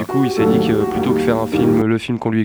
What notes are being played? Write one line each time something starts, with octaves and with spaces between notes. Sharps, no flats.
F#4
G4
D#2 D#3 F#3 A3 D4 A4
G4
G4
F#4
D#2 D#3 G3 A#3 D#4 G4
D#2 D#3 G3 A#3 D#4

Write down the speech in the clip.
du coup, il s'est dit que plutôt que faire un film, le film qu'on lui,